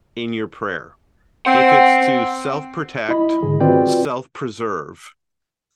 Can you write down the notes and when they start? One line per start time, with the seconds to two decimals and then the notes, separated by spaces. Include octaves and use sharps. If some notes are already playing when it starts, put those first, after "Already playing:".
1.46 C4 F#5
3.09 E4 D#5 B5
3.43 G#2 D3 D#3 G#4
3.60 C4 F4 F#4 B4 D5 G5